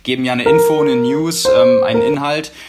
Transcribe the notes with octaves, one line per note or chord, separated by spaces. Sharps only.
A#4
C5
A#4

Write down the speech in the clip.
geben ja eine Info, eine News, ähm, einen Inhalt